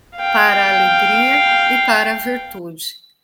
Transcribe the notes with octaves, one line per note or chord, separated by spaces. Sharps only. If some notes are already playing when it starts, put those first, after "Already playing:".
F5 G5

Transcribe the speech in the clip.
para a alegria e para a virtude,